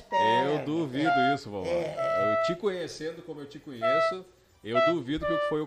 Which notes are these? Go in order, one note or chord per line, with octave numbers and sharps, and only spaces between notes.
A#5
F5
E5
E5
E5
D5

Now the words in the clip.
pernas. Eu duvido é. isso, vovó. É. Eu te conhecendo como eu te conheço, eu duvido que o que foi o